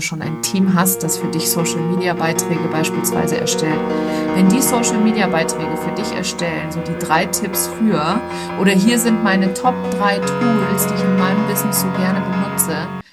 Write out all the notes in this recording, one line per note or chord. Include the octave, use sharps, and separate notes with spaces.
A#2
A#2
A#2
A#3
F#3
A#2
A#3
A#2
A#2
A#3
A#2
F#3
A#2
F#3
A#2
A#3
B3
F#3
D#2
D#3
D#3
D#2
F#3
D#2
F#3
F#3
B3
F#3
D#2
D#2
D#2
D#2
F2
F2
B3
F3
F2
F3
F2
F2
F2
F2
F2
F2
F3
F3
F2
B3
B3
F#2
B3
B3
C#3
C#3
F#2
G#3
B3
C#3
C#3
C#3
F#2
G#3
F#2
C#3
F#2
F#2